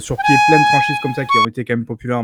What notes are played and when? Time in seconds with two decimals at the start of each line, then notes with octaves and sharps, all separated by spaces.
0.18 G5
0.23 G#5
1.29 C#6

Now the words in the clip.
sur pied plein de franchises comme ça qui ont été quand même populaires à un